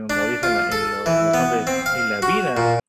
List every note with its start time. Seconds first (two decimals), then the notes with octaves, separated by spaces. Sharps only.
0.10 D4
0.43 F4
0.72 A4
1.06 E3
1.34 B3
1.67 C4
1.86 F5
2.22 F#4
2.57 A#2